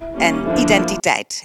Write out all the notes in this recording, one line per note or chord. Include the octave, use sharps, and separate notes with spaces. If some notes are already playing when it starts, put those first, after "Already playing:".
Already playing: E4
G3 A#3 C#4
D3 F3 A#3 D4 E4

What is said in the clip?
en identiteit.